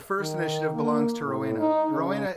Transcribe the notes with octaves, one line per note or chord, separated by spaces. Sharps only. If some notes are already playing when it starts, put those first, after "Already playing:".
D#3
A#3
A2
D#4
C#3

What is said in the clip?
first initiative belongs to Rowena. Rowena,